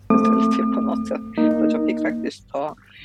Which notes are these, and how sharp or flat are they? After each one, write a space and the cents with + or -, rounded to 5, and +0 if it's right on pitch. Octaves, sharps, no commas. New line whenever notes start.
A3 +15 C4 +0 D#6 -45
A#3 +5 D#4 -5